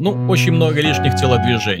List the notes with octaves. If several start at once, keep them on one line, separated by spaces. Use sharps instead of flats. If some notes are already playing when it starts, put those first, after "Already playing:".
B2
F#2 F#5 G#5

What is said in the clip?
Ну, очень много лишних телодвижений.